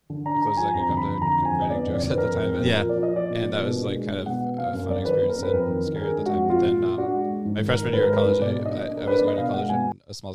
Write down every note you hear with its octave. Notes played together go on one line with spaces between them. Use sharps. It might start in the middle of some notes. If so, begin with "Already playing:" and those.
D3
D4 A#5
D4 A#5
F3 G#5
F2 A#5
D3
B5
F2
D3 A#5
F2
G#5
D3
D#5
B3 D5
F2
D5
D3
B4
F2 A#4
F2
F2
A#2 A#4
F3
D5
F3
D#5
F3 D5
A#2
A#2
B2
D4
G#3
G#3
B2 F#5
B3
A#3 F5
F#2
F#2 D5
D#3 B4
A#3
A#4
F#2 B4
F2 A#4
D#3
D#3
A#4
D4 G#4
G#3
F#4
F2
G#3 F4
A#2
A#2
D4 F#4
G#3
G#3
G#2
D#3
A#4
D#3
G#2 B4
A#4
G#3 B4
G#2
B2 D5
D4
D#5
A#3
D4
A#4
D4 B4
A#3 D5
D#5
B2 F5
G#3 F#5
B2 G#5